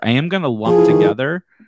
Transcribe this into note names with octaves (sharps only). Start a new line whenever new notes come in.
F3 G#4
E3
D#3